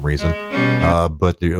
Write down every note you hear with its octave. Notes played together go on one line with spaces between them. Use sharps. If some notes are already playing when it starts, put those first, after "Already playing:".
G#3
B2 G3 C#4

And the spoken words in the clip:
reason. Uh, but